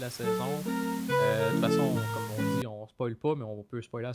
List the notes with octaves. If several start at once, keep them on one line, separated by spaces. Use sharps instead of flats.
F#3 A4
A3 C4 A#4
C#3 B4
A#4
F3 A3 C#4 E4
A4
A2 A#4
E3 G#3 C#4 B4